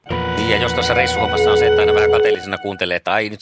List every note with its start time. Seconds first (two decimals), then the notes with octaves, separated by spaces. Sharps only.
0.11 E2 A#2 F3 A#4 B4 F#5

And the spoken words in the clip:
Niin ja jos tuossa reissuhommassa on se, että aina vähän kateellisena kuuntelee, että ai nyt